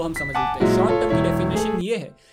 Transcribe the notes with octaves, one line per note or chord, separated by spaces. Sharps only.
B6
F#5 G#5 A5 D6
A#2 F#3 G#3 E4 F#4
F4 A4 C#5
E1 E4 C#5
A3 G#4 A4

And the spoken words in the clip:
हम समझ लेते हैं। शॉर्ट टर्म की डेफिनेशन ये है